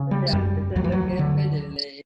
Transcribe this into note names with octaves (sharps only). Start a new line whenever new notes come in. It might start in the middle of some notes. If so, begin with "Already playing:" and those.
Already playing: C#3
G3
F#2 G3
D2 F#3
E3
F#3
D3